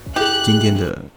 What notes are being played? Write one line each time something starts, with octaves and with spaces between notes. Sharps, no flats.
E4 G4 G#4 F#6